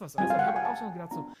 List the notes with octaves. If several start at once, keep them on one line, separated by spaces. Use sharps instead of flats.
G3 C4 F4 G#5
F5
F#5
G5
G#5
A5
B3 D4 F4 A#5